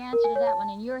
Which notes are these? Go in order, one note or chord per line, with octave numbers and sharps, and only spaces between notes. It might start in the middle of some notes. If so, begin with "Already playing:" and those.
A#4
G#5
C#5
A5